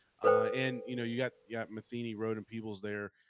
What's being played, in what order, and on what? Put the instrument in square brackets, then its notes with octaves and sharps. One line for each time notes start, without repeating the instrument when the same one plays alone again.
[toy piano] A4 B4 C5 G5